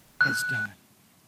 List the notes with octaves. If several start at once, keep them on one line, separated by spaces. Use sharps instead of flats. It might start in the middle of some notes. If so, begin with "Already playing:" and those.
F#6